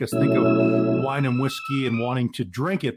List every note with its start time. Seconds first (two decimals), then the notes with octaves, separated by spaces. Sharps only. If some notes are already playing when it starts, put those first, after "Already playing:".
0.12 B2 F#3 A3 C#4 E4 E6
1.86 D6
1.94 D#6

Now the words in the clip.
us think of wine and whiskey and wanting to drink it.